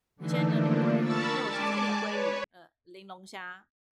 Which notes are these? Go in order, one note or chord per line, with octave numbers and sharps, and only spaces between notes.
D3 E3 A3 D4 D#4
D3 F3 A3 A#3 D4
A#4 A5 B5 C#6 E6 A6
G#3 D5 G#5 A5 D6
B4 C#5